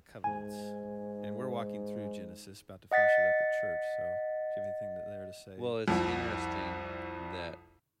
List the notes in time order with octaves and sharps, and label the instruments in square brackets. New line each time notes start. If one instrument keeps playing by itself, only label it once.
[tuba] G#2 [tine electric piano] G#5
[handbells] D#5 F#5 A6 B6
[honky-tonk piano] C2 F2